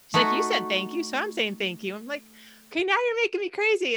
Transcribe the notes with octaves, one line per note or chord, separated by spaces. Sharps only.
A3 D#4 F#4 G#5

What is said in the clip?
He's like, You said thank you. So I'm saying thank you. I'm like, Okay, now you're making me crazy.